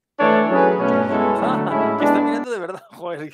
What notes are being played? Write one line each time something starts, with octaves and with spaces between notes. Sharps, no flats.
E3 A3 D4 A4 C#5
F#3 C#4 G#4 B4
B2 A3 C#4
G#3 B3 E4 A4 C#5
D3 F#3 A3
A2 G#3 C#4 E4
G#3 B3 D4